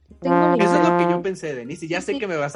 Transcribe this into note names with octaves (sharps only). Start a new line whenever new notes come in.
F3
F3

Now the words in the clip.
tengo la Eso es lo que yo pensé, Denise, y ya sé que me vas